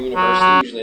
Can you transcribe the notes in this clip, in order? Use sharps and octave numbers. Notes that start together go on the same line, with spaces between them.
F#3
F#3